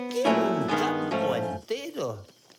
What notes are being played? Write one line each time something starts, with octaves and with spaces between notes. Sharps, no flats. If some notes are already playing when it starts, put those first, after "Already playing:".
Already playing: B3
A#2 F#3 A3 C#4 E4
G2 D#3 G#3 B3
G#2 F3 A3 C#4